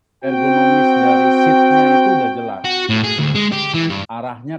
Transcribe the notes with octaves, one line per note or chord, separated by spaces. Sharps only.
C4 F#4 G5
F#4
A2
G#4
D2
G#3
G4
E3
G2